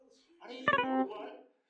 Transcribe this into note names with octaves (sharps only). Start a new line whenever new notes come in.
D5
C#5
B4
C4